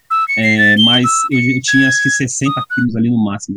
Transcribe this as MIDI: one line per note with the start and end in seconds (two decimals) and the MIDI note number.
0.10 0.27 88
0.28 0.40 97
0.43 0.57 96
0.58 0.76 93
0.78 0.98 103
1.04 1.27 88
1.32 1.56 97
1.68 2.18 92
2.46 2.63 87
2.70 2.81 90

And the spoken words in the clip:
É, mas eu, eu, tinha acho que 60 quilos ali no máximo.